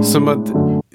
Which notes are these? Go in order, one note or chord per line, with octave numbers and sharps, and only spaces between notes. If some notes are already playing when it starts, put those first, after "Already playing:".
Already playing: A2 G#3 D4
F#2 D3 A3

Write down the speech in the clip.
Som att eh,